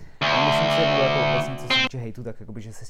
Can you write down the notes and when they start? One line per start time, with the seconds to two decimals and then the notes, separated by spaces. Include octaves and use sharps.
0.22 D2
1.71 C4